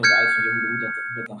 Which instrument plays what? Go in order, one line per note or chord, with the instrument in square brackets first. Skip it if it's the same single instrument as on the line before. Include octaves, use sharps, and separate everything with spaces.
[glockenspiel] F6 G6 G#6 C#7